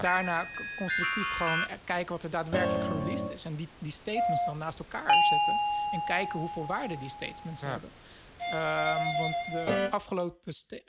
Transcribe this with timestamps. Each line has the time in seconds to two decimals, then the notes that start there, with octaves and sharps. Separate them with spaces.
0.05 G#6 A#6 D#7
0.54 G#6 D#7
0.88 F#6 G6 A6 C7 F7
1.02 C#6 D#6 E6 A#6 D7 F7
1.21 C#6 D#6 F6
1.47 D6 F#6 E7 F7 G7
2.53 F#2 A2 D4 C5 C#5
4.16 F5
5.10 G#5 F7
8.40 F5
9.67 G3 B3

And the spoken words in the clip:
daarna constructief gewoon kijken wat er daadwerkelijk gereleased is. En die, die statements dan naast elkaar zetten. En kijken hoeveel waarde die statements Ja. hebben. Ehm, want de afgelopen,